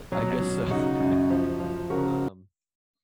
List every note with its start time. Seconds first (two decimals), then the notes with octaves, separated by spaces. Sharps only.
0.12 B2 F#3
0.41 B2
0.70 C#3 D#4 F#4
1.00 F#2
1.30 F3
1.60 F3
1.90 C#3 F#4 A#4